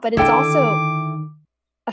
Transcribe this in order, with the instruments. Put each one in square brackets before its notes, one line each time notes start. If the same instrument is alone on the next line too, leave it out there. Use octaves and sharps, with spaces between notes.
[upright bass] D3 D#3 [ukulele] E4 A4 G5 [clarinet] D6